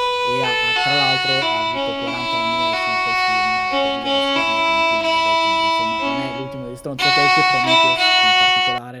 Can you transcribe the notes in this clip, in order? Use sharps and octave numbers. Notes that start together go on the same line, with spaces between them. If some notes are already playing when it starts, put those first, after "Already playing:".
Already playing: B4
A4
F#4
E4
C#4
E4
F#4
C#4
C#4
E4
E4
C#4
F#4
E4
F#4